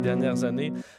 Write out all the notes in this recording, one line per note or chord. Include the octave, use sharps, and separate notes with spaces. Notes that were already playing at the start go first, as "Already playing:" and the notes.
Already playing: B2 F#3
B3
B2